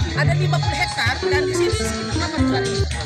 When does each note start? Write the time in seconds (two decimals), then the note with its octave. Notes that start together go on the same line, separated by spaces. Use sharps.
0.15 D3
0.63 G#5
1.23 F#4
1.55 F4
1.67 A4
1.80 A3
2.16 D#4
2.38 C4
2.52 G4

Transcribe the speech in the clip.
ada 50 hektar dan di sini sekitar berapa hektar ini?